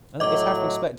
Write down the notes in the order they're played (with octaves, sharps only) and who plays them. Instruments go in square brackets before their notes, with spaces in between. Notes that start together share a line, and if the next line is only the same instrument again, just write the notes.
[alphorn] A2 [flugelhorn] F#3 [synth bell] D#5 D6